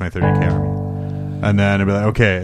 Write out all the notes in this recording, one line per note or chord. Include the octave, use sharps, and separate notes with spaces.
G1 D3 B4 G#5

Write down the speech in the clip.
my 30k army. And then I'd be like, okay,